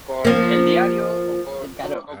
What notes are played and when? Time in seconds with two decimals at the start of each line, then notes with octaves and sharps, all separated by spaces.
0.25 F3 A#3